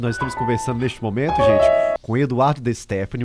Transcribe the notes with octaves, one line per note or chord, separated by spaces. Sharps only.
F#6
B5
A5
G#5
C#5
D#5
E5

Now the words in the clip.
Nós estamos conversando neste momento, gente, com o Eduardo De Stefani.